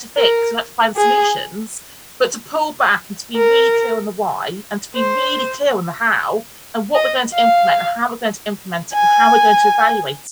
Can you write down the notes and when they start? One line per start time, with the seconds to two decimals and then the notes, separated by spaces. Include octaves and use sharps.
0.17 A#4
0.97 G#4
3.36 A#4
4.96 C5
6.95 D#5
7.34 F5
8.94 G#5